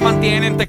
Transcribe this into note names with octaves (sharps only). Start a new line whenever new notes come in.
G2 D3 G3 E4 G4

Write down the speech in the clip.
mantienen, te